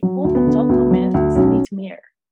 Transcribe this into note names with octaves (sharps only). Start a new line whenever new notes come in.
F#3
D2
B3
D3
D2
F#3
D2
B1 C#4